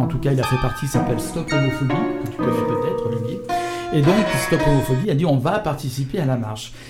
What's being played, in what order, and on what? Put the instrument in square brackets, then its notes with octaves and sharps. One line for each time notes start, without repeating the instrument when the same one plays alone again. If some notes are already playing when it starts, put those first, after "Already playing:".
[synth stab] E3
G#5 A5 D6 D#6 G6
D#3 E3 F#3 A#3 B3 D#4
D#4 F6 A#6 C#7
D4 F4 F#4 C#5
[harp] A#3 B3 D#4
[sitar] F4
B2 E4
F#3
D#4